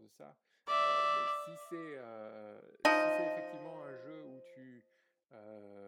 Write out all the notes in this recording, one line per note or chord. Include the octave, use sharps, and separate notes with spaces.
D5 E5
F3 D#4 D#5